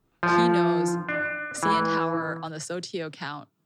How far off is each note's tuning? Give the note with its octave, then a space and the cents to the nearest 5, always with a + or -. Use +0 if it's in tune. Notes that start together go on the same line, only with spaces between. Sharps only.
F3 -10
D4 +25
E3 -10